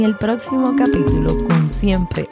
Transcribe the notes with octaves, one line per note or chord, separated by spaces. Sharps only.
C#4
D4
G#4
C4
A#3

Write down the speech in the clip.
el próximo capítulo con siempre